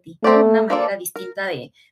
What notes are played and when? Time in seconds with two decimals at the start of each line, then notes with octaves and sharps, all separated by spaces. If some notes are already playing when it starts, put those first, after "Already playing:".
0.24 A3 C4 G4 D5
0.70 F3 A#3 D4 A4 D5
1.16 A#4